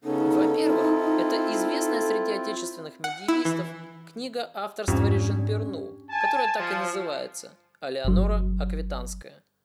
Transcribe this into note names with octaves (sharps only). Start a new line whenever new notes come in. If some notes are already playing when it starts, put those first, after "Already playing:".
C#3 B3 C#4 D#4 A4
C4 E4 F4
F#5
E4
E3
F2 G#2 C#4 D4 G4
G#5 A5
F3
G1 F#3